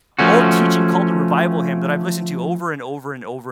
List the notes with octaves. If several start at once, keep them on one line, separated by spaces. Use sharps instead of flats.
F3 A3 C#4 F#4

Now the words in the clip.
old teaching called the revival hymn that I've listened to over and over and over